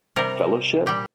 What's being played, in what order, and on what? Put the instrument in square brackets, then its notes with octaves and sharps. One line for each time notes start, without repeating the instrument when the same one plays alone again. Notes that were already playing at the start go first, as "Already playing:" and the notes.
[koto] C3 G3 A#4
A#2 G3 G4